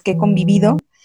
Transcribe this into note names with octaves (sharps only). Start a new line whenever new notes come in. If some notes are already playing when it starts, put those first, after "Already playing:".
E3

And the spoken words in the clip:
que he convivido